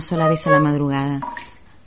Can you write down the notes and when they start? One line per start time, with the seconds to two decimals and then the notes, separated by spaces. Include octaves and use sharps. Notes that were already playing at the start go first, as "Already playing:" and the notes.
0.17 D#5
0.46 C#5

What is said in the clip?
sola vez a la madrugada.